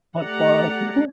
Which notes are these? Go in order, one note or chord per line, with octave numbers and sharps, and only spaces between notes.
A3 G4 D5 F#5 A#5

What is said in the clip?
hotpot